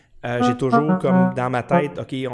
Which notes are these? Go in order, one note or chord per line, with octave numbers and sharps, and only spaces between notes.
B3
A#3
F#3
F#3
F3